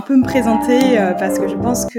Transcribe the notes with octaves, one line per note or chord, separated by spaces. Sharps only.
C2 G#5
A#5
D4 G#5
A#5
D4 G#5
G3 G5
G3 F5
D#5
D4
C5
G3 A#4
G#4
C2 A#4
D5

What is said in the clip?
peu me présenter euh, parce que je pense que